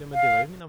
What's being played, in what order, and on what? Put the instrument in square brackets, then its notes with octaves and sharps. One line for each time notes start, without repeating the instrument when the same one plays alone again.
[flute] F5